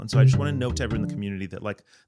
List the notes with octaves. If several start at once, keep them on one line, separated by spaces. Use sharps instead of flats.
C3
G2 F4
D#2
D3 F3